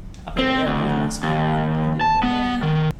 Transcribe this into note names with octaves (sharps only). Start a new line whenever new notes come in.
C4
D2
D#2
A5
B3
D#3